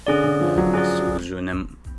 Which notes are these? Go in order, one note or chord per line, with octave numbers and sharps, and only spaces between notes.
D3 C#4 G#4 D5
D3
F3
F#3
C#4 G#4 D5